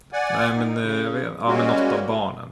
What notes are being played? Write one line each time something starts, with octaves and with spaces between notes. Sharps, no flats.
D5 F#5 G#5
D#4
C#3
G3 G#3 A#3 C#4 F#4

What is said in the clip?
Nej men, eh, jag vet, ja men något av barnen.